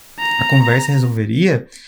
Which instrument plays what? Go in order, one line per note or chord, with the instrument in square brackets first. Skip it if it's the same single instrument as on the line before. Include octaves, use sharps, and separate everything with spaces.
[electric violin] A#5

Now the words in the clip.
A conversa resolveria